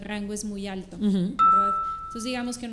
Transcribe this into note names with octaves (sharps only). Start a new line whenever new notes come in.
E6